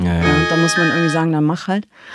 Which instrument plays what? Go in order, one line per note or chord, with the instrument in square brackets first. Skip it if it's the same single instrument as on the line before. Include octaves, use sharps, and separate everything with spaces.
[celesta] F4 A4 C#7 [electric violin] D#5 G#5
[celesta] G6 A6 A#6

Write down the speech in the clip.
Mhm. Ja, ja. Dann muss man irgendwie sagen, dann mach halt.